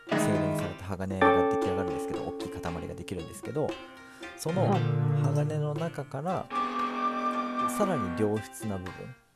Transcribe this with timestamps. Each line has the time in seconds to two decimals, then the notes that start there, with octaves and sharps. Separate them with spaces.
0.12 D#3 E3 G#3 D#4 E4
1.21 C#4 A4 G5 D6 A6
4.52 A#2 D3
6.51 B2 G#4 D6